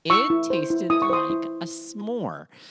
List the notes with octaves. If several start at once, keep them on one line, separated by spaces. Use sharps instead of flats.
E4 C#6 E6
E4
C5
E4
E4 D#6
C#6
C5 C6 D#6
E4